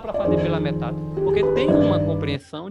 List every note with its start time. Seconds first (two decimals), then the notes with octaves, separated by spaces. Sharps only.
0.14 D5
0.25 F2 D#3 G#4 C5
1.17 G4
1.29 G#4
1.43 B4
1.56 C5
1.68 G2 D#3 B4 D5